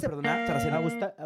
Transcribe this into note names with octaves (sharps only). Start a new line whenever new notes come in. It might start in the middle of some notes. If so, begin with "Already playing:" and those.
A#3 F5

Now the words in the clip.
se- Perdona, Taracena. Agus-